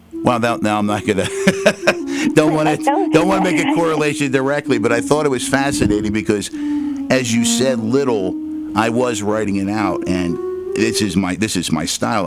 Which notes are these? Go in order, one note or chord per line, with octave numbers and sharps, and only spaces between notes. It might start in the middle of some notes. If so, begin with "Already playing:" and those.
E4
F#4
G4
F4
C#4
D#4
D#4
D#4
D4
C#4
C4
C#4
D4
D#4
E4
D#4
D4
C4
C#4
C4
B3
A#3
B3
C#4
C#4
D#4
E4
F4
F#4
G4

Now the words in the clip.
Well, now, now I'm not gonna don't want to don't want to make a correlation directly, but I thought it was fascinating because, as you said, little, I was writing it out, and this is my this is my style.